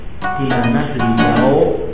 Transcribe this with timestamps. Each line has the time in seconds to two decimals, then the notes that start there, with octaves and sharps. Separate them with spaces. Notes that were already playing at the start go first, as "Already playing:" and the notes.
0.22 G3 F#4
0.50 B3 E4 A4 A#4
0.64 D#5
0.99 G#3 F#4
1.17 D3 G#3 C#5 D#5 F#5
1.36 A3 D4 G4